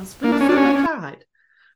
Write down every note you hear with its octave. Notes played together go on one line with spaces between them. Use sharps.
A#3
D4
C#4
D4
C#4